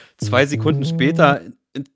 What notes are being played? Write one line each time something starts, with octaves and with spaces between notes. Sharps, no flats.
G#2
A2
C#3
E3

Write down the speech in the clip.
zwei Sekunden später